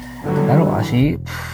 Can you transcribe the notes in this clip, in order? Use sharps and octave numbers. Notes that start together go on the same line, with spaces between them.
D3 E3 F#3 G3
E3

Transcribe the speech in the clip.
claro, así,